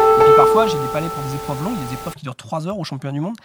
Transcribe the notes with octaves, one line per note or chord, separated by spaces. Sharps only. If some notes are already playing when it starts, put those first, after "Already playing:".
Already playing: G4 A4
A4